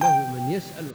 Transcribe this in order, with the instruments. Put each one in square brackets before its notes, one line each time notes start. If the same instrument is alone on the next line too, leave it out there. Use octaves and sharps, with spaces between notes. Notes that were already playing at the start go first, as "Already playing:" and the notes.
[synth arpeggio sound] G5